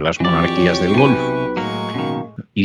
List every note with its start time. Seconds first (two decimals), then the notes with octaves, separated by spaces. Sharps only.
0.20 F2 E3 F#4 G4 D5 C#6
0.57 C#5
0.94 B1 C3 B4 G#5
1.57 A2 F#3 G#3 A#3 C#6
1.94 F#2 B2 D#3 A#3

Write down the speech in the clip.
las monarquías del Golfo? Y